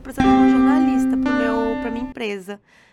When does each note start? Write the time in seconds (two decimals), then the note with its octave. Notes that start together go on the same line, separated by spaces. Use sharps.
0.20 C4 G4 G5
1.26 D4